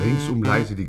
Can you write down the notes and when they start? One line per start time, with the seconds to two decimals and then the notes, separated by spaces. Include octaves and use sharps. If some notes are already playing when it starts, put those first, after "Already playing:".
Already playing: D3
0.44 C3
0.53 D3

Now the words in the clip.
ringsum leise die